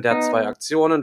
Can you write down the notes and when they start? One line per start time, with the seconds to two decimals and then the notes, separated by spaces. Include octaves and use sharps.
0.11 B3 D#4